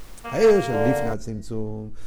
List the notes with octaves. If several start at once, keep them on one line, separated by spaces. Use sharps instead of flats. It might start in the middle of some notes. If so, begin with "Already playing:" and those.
A#3
D3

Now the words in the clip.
העיר של לפני הצמצום